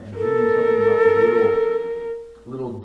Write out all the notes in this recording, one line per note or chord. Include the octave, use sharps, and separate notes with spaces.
A4 A#4